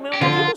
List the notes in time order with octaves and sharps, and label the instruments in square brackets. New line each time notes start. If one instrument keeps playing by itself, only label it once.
[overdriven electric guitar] G4
[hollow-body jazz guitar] D3 F3 [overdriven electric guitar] F4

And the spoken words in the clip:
memang begitu